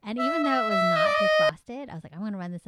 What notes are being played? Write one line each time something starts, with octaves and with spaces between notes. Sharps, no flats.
E5
E5
E5
D#5
D5
D#5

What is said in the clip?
And even though it was not defrosted, I was like, I'm going to run this